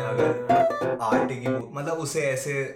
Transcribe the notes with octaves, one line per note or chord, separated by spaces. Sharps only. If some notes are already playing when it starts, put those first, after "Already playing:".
Already playing: B4
F2 C3 D#3
F2 C3 F5
D#5
E5
D5
F2 C3 E3
F2 C3 E3
C3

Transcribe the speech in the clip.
अगर आटे की बोरी मतलब उसे ऐसे